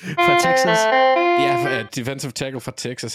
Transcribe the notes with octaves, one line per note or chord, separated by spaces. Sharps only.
F4
C4
A3
C4
F4
G4